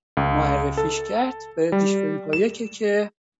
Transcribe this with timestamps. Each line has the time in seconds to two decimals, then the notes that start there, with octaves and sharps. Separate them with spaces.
0.17 C#2
0.77 A4
1.72 G3
2.33 E7